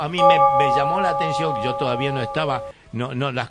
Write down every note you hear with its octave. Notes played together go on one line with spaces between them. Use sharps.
C#5 G#5 D6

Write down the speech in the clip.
a mí me, me llamó la atención, que yo todavía no estaba, no, no las